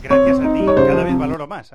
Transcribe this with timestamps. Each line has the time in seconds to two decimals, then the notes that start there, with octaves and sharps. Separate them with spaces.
0.10 C4 C#5
0.26 C4
0.44 D#4
0.60 G3
0.67 C#5
0.76 C#3 C5
0.93 F3
1.09 C3